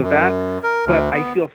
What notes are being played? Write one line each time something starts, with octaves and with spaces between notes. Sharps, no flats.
F#2
A#4
D2
B3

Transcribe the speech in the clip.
of that. But I feel